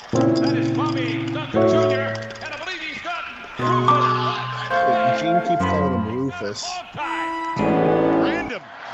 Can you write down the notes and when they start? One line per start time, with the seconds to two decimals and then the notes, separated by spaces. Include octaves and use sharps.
0.13 A#2 C#3 C4 C#4 E4
1.54 A2 F#4 C#5 E5
3.59 B2 G#3 G#4
3.88 D6
4.70 A2 C5 F5 C#6
5.60 F#2 F3 B5
7.00 E4 B5
7.59 A1 G#2 B3 C#4 D4 G#4